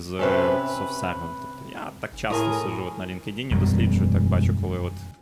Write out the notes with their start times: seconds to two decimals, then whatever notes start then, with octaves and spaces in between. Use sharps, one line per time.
0.19 C3 C4 C#4 B4 E5 A5
2.30 A2 G#4 A#4 D#6
3.51 E1 F#2 G3